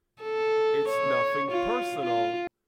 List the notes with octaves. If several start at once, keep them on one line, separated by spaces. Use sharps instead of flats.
A4
C#5
F4
F4